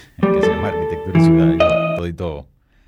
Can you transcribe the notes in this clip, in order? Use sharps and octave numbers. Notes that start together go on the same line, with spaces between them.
G3
A4
E3
D#5